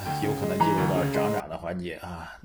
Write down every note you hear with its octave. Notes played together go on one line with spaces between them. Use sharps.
D2 G5
C#3
G#3
E3 A#5
D2
C#3
G#3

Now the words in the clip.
有可能进入到涨涨的环节啊。